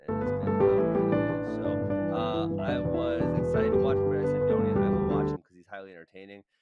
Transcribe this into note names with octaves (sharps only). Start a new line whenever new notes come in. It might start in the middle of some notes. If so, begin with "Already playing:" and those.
G1 A3 A4
G1 B3 B4
G2 A3 A4
A1 G3 G4
A2 E3 E4
E3 G3 G4
A1 D4 D5
A1
A2
G1 D4 D5
G2
D4 D5
E3
G1 B3 B4
G1 E3 E4
G2
E5
E1 D4 D5
E2 D5
E4 E5
E3
E1 D4 D5
E1 B3 B4
E2 A3 A4
G1 G3 G4
G2
D3
G1 B3 B4
G1
A3 A4
G2
E1 G3 G4
D2
D3